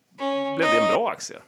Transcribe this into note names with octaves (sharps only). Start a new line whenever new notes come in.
C#4
D#4 D#5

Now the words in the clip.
blev det en bra aktie.